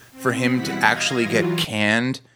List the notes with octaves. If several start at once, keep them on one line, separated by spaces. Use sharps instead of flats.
C4
E2 B2 G3 E4 F#5 B6
D#5 F5 G#6 A#6
E3 F#3 F4